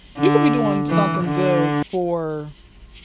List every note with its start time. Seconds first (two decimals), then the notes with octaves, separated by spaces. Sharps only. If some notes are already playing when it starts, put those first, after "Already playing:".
0.18 D3
0.89 E3
1.25 D3